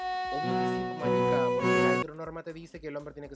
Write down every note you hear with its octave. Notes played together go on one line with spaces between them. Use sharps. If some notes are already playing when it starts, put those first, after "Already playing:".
Already playing: F#4
B2 F#3
B2 F#3 B4
B2 F#3 C#5